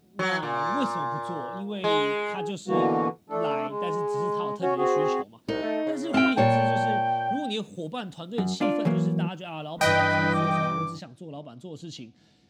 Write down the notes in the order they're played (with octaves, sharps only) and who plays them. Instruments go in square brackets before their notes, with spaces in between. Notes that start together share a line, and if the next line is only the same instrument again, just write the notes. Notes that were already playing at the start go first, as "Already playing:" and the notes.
[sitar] F#3
A#2
G#3
[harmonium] B2 D3 E3 A#3 F#4
A3 D4 A4
G#3
C#4 F#4 C#5
C4 F#4 G#4
[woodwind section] C2 [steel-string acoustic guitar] D#4
[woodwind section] A3
C#3
[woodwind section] F#2 E5 F6 [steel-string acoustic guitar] C4 G5
[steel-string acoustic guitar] A#2 C#5 A5 [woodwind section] G5
[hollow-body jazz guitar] F#2
D4 F4 D5
E3 F#3 A#3
[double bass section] G2 E3 [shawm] B4 [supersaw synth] D#5 G5
[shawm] D6